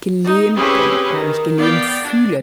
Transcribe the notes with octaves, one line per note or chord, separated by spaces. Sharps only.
D#4
C4 C#4 E4 G4 G#4 B4
D#3
B3 D5 F5 G5
D4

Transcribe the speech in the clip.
gelähmt bin oder mich gelähmt fühle,